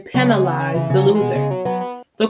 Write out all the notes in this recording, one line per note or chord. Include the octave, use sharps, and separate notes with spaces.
C#3 F#3
G#3
B3
C#4
C#3 E3
C#3
F#3
E3
G#3
B2
C#3 G#3
F#3
F#3 B3
B3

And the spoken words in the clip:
penalize the loser. The